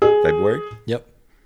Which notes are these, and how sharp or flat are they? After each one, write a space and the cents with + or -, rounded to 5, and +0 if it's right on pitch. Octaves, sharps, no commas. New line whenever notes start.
G#4 +10